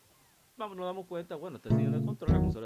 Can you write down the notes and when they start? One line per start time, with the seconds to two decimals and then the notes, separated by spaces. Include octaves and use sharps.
1.70 A#2 C#3 A3
2.28 G1 E2 D#3 F#3